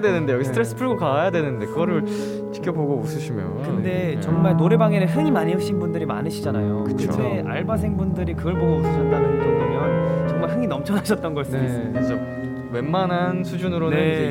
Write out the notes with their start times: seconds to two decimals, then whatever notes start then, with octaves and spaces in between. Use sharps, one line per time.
0.05 A#2 B4
0.48 A3
0.90 A#2 B4
1.33 A3
1.75 G#3
2.18 C#4
2.60 D#3
3.02 D#3
3.45 A3
3.87 E3
4.30 E3
4.73 D4
5.15 G#3 G#4
5.58 G#2
6.01 G#3
6.43 G#2
6.84 C3
7.27 D#3
7.70 E2
8.13 E2
8.55 E3 A#4
8.84 G#4
8.97 C#3
9.12 A4
9.40 C#3 A#4
9.60 B4
9.82 E3 C5
10.04 C#5
10.25 B2 D5
10.68 C#4
11.10 C#4
11.53 B2
11.95 C4 D#5
12.37 C3
12.80 E3
13.22 C3
13.65 F#2